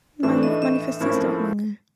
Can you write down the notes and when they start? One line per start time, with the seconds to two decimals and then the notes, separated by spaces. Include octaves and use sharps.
0.23 A2 E3 A3 D4 E5
0.43 D#5
0.62 E5
0.81 E5
1.00 A2 F3 A#3 C#4 E4